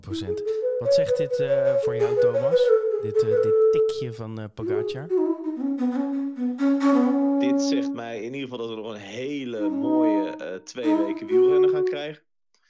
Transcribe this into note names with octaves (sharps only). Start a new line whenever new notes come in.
E4
G#4
A4
B4
C#5
B4
B4
C#5
C#5
A4
G#4
B4
C#5
B4
B4
A4
G#4
A4
B4
A4
E4
F#4
G#4
F#4
D#4
E4
D#4
B3
C#4
B3
B3
C#4
C#4
B3
C#4
C#4
B3
C#4
D#4
C#4
D#4
D#4
E4
F#4